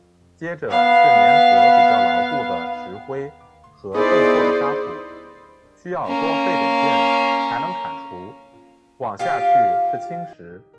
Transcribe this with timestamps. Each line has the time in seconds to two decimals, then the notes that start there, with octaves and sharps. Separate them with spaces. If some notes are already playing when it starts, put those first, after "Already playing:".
0.68 B3 F5
3.94 B3 D#4 E4 G#4 C5 D5
6.06 A#3 C#4
9.19 F4 G4 F5